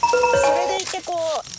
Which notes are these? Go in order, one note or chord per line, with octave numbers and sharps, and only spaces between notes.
A#5
B4
A#5
C#5
G#5